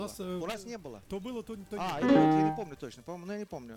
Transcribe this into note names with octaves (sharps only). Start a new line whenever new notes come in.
B3
C#4
D#3